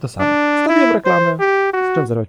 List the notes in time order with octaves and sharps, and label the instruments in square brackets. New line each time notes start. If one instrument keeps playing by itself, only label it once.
[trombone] D4
E4
C5
G4
F#4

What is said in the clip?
to samo. Wstawiłem reklamę, zacząłem zarabiać